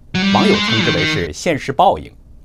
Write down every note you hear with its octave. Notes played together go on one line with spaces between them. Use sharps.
F#3
G3
G#3
A3
D#3
D#3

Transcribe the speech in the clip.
网友称之为是现实报应，